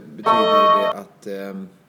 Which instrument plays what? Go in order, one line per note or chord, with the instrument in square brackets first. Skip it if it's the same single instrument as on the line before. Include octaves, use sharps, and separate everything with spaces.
[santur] A3 C#6 [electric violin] D#5